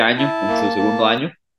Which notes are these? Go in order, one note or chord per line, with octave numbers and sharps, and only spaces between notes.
E4 A5
A#3
A#3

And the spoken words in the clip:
año, en su segundo año.